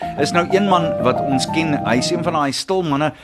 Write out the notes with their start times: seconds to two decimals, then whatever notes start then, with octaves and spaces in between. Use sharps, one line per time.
0.02 A1 F5
0.18 G2 F5
0.34 A1 G5
0.50 D#3 F5
0.67 A1 D5
0.83 G2 D5
1.00 A1 D#5
1.16 D#3 F5
1.32 A1 G5
1.48 G2 A5
1.66 A1
1.81 D#3
1.98 A#1 D#5
2.14 A#2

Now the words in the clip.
is nou een man wat ons ken. Hy's een van daai stil manne.